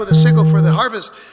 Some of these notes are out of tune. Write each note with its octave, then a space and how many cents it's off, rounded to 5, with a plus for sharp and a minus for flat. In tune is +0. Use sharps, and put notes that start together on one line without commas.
D#3 +25